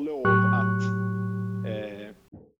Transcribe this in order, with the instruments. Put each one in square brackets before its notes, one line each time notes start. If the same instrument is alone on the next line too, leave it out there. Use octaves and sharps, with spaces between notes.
[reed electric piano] A2 F#3 G4 C#6 F#6